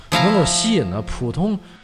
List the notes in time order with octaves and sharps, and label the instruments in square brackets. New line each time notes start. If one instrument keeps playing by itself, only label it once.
[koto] F3 E4 F5 A#5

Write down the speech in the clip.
能够吸引呢普通